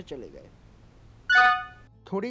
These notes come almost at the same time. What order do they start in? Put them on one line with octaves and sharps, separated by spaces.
F#6 A6 F#5 D#6